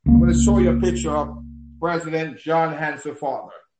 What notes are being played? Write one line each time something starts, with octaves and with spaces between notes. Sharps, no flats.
C#2 A#3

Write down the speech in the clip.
I'm going to show you a picture of President John Hanson father.